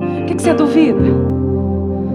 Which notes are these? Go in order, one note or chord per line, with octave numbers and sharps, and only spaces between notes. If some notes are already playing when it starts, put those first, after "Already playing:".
Already playing: F3 F4
D3
E2 A#3
E2
F2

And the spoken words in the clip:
Por que, que você duvida?